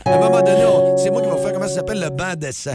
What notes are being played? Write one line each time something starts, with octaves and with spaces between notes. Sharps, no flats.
C#3 F#3 F4 G#5